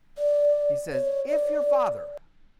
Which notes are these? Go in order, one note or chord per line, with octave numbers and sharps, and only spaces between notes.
D5
C#5
D5